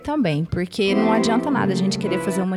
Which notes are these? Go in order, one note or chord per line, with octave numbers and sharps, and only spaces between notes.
F3 B3 C4 E4 G4 C5
C#3 G3 A3 A#3
F3 C#4 E4 B4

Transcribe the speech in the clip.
também, porque não adianta nada a gente querer fazer uma